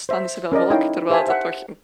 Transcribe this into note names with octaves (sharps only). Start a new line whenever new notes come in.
C5 E5
C#4 A#4 D5 D#5
D#4 E4 C#5 D#5 F5 G5
G4 C5 E5 F5 G#5 A5
C5 E5 F#5